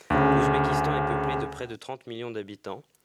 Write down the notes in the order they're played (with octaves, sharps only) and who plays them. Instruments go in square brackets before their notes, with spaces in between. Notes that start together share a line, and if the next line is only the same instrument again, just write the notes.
[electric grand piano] D2 C#3